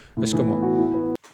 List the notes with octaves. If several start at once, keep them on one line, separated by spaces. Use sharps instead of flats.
A2
E3
B3
F#4
E4
B3